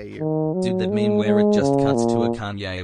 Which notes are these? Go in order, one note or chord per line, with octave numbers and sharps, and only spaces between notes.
D#3
F#3
G#3
G#3
C#3
A#2